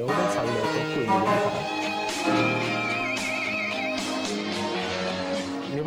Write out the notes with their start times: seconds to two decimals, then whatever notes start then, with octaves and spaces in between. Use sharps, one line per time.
0.08 G2 B3 D#5
0.43 G#3 B4
0.63 D#3 A#4
1.08 F#3
1.26 G3 G#3
2.24 A#2 D#3 G3 C4 E4 F4